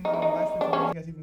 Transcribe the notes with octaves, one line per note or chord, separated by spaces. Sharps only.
D#4
E4
D#4
D4
C#4